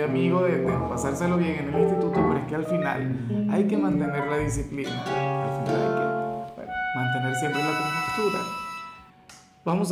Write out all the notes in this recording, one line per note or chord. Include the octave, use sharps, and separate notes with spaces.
C3
F1 E2 D6
G4 A4 D5
D#2 G4 C#6 B6
D#5
A#6
C3
A#2
G#3
D4
D3
F5
B5
A1
D5 F#5 C#6
C#3 C#4 G4 C#5
A3 F4
F#5
B5 E6